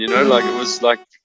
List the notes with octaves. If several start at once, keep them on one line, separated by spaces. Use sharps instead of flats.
G4
G#3
A3
F#4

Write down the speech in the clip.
You know, like it was like